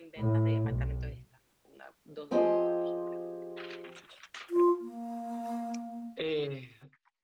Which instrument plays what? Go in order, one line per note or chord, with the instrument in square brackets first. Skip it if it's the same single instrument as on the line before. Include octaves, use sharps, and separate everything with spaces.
[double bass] A2
B1
[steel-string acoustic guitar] F3 C4 G4 G#4 D#5
[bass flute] F4
A#3